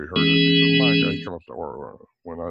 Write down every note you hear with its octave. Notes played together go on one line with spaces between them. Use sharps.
E3 G#3 B3 C#4 G#4